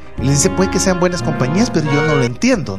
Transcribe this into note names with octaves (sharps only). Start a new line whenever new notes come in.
C2 F2 F#3 C#4 F4
A#2 E3 F3 G#3 A#3
A#4 C#5 F#5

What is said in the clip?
Y les dice, puede que sean buenas compañías, pero yo no lo entiendo.